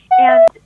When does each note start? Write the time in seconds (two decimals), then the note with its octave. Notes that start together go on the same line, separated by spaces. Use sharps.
0.11 F#5
0.29 E5